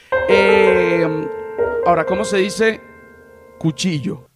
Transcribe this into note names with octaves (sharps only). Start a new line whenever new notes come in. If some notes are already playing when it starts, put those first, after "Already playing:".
C5
A#4
A4
C5
A#4
C5
C5